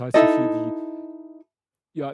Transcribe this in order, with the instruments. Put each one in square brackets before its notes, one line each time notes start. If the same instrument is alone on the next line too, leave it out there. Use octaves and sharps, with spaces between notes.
[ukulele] D#4 E4 A4 D#5